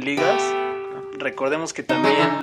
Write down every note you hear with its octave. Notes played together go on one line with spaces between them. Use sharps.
A3 B3 G4
D#4
F#3 G#3
D3 E3